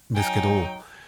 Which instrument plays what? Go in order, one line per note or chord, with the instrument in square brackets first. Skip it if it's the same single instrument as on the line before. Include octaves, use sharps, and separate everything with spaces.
[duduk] F#3 [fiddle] D#4 [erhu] G5 [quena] G#5